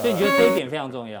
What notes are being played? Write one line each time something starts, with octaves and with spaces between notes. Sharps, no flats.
C#4 C#5
F#3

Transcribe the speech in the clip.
所以你觉得这一点非常重要。